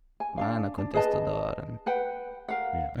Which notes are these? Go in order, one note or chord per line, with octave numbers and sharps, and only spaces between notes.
G#5
D4 F4 F5
D4
G#4 B4 D#5 A5
B4 F#5 G5
A#4 F5 F#5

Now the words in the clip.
Mano, acontece toda hora. né? Yeah.